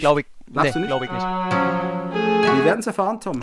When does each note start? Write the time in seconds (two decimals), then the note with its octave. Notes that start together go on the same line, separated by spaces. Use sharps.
0.72 F#5
1.10 F#3
1.51 F3 C#4
2.11 A3 G#4
2.43 F#4 E5 G#5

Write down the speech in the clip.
Glaube ich, nee, du nicht? glaube ich nicht. Wir werden es erfahren, Tom.